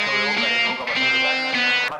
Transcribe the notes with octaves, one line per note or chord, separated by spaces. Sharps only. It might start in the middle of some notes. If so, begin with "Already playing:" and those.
Already playing: G#3
A#3
C4
B3